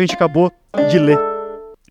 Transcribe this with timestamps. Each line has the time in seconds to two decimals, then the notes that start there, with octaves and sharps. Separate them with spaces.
0.09 F4
0.74 G#3 D4
1.10 A4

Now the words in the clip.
a gente acabou de ler.